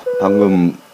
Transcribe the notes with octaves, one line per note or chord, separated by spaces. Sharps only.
B4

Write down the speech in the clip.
방금